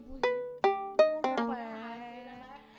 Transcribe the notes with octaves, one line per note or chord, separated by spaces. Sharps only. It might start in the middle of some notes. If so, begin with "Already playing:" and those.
B4
G4
D#5
C4
A#3